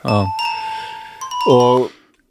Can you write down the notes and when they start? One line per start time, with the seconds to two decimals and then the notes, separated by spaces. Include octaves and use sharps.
0.08 A5
0.39 A#5
0.45 A5
1.21 C6
1.31 B5
1.41 A#5
1.50 C6
1.60 B5